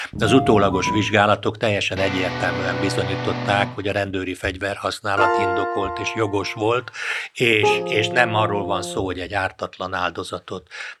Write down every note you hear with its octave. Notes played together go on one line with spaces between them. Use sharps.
D1 G#2
D#3 F#3 G3 F5
D1 B1 C#3
B5
G#1 F#2 A#2
B2 D4 B4
F4 A#4 A5 C6 F6
F3 G#4